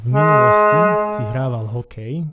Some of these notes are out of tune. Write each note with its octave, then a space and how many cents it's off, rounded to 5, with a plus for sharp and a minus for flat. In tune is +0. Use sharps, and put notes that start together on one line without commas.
G#3 +20